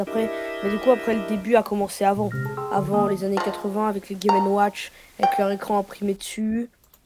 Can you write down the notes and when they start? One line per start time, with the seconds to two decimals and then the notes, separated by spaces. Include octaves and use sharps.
0.07 D4 E4 G4 A#4 D#5 E5
2.17 A#2
2.31 C3 G#3 F6 A#6
2.45 G#4 A5
2.57 G#4 G5 C6 E6
2.77 D3
2.91 D#3 G#3 A#3 D#5 A5 D#6
3.37 F3 G#3
4.29 A#5
5.23 G5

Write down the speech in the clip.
Après, mais du coup, après, le début a commencé avant. Avant les années 80, avec les Game Watch, avec leur écran imprimé dessus.